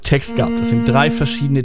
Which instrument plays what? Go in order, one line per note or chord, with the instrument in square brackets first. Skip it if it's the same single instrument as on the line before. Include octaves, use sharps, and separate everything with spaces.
[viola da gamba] A#3